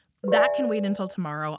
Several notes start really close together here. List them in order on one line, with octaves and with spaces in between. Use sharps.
B4 G4 D5 G#5 E5